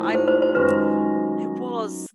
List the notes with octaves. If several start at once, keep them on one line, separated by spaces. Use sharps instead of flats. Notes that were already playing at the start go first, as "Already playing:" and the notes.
Already playing: A2 F3 A#3 D#4
C5
C5
C5
F#2 D#3 G#3 B4